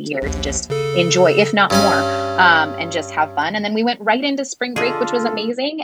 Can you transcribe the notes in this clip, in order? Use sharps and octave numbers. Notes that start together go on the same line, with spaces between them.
A#1 D#2
C#3 A4
G2 C#4 G#5
D3 F4 G#4 A4 D#5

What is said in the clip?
year to just enjoy, if not more, um, and just have fun. And then we went right into spring break, which was amazing.